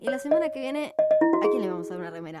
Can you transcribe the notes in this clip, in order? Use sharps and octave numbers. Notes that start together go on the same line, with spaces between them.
C#5
D#5
D#5
D#5
E4
F#4
G#4